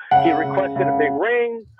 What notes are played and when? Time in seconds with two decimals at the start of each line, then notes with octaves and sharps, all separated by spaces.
0.11 C#3 F#5
0.44 C#3
0.76 C#3